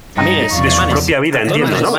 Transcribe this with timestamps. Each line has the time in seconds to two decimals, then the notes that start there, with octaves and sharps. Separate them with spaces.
0.15 G2 D#4
0.51 E2 F3 D5 F5 C#6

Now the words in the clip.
Amigues, de, su propia vida, entiendo, ¿no?